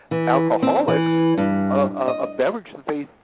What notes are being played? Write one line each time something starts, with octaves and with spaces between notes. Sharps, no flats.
E3
C4
E3
G2
D#5